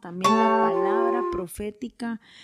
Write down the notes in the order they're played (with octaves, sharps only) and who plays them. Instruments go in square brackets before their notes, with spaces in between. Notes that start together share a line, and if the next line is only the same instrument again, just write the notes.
[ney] A3 [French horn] G4 [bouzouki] C#5 A5
[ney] F4